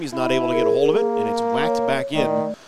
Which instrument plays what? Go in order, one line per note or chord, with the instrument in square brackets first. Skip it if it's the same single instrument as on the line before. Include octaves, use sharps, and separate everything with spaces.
[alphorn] E4
[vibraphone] G#4 A#4
[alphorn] A#3
[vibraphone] C#5
[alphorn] D#3 [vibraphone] A3 D5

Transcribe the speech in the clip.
He's not able to get a hold of it, and it's whacked back in